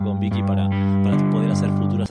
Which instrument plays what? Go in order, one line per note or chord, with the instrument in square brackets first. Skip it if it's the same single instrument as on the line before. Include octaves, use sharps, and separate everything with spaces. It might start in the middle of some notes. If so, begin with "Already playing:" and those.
Already playing: [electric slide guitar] G2
G2
G3
D3
G2